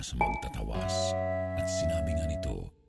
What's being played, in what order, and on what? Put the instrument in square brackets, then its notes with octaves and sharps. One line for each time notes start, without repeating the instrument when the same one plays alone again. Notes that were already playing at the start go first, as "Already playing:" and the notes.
[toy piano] G#5
[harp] F#2 [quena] E5